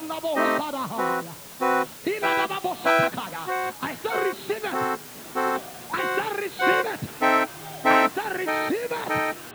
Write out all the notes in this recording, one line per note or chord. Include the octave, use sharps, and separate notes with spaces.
A3 C4 D#4 G4 D#5
C4 F#4 B4
C4 F#4 B4
E4 B4 E5 G5
E4 B4 E5 G5
F#4 C5 F#5
F#4 C5 F#5
C4 F#4 A4 C5
C4 F#4 A4 C5
F#4 C5 F#5
F#4 C5 F#5
C4 D#4 A4 E5 G5
C4 D#4 A4 E5 G5
D#4 A4 D#5 G5
D#4 A4 D#5 G5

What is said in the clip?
nabo. I said, receive it. I said, receive it. I said, receive it.